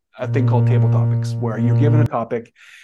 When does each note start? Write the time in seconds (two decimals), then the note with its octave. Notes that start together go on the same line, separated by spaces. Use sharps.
0.22 A#2
1.54 A#2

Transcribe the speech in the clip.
a thing called table topics where you're given a topic